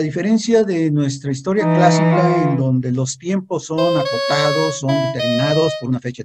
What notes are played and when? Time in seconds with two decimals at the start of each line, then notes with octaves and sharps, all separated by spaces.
1.60 E3 D#4
2.12 F4
3.78 C5
4.05 C#5
4.88 E4
5.19 D#5